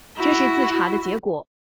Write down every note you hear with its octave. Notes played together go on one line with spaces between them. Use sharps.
E4 F#4